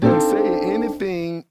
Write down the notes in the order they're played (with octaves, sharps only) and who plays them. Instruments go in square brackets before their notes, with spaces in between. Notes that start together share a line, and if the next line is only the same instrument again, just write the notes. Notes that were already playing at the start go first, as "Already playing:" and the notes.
[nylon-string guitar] C4 D4 D#4 A4 C5 F5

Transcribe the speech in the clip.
didn't say anything